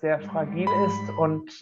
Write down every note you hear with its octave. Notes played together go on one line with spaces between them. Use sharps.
G#2 G3
B5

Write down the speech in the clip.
sehr fragil ist und